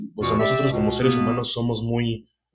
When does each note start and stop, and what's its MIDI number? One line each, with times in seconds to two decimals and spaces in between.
0.21 0.37 40
0.21 0.37 47
0.21 0.37 52
0.21 0.37 65
0.21 0.37 66
0.21 0.37 85
0.40 0.70 67
0.40 0.70 74
0.40 0.70 76
0.71 0.96 37
0.71 0.96 47
1.01 1.40 47
1.01 1.40 58
1.01 1.40 59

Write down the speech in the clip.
o sea, nosotros como seres humanos somos muy,